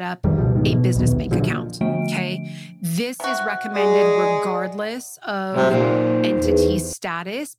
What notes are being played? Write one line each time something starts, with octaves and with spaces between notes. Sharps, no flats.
G1 F2 D#3 G3
C#2 B2 F3 G3
G#2 B2 D#3
B2
A#1 D#2 B2
A#2 D3 F3 F#3
D3 F3 A3 D7
C3 F#4
G#3 G#4 D5
A2 C3 G3 G#3
A#2 D#4 G4 C5
E2